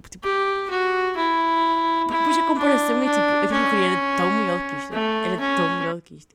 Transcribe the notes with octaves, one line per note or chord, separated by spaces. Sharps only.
G4
F#4
E4
E4
D4
D4
C#4
A3
C#4